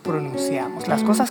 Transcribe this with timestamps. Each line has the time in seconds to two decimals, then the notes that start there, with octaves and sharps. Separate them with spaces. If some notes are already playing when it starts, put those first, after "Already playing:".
0.05 D4 F#4
0.34 C#4
0.61 D4
0.79 B3
0.89 A3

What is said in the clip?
pronunciamos. Las cosas